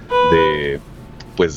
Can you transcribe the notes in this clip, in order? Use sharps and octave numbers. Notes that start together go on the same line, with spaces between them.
B4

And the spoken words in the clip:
de pues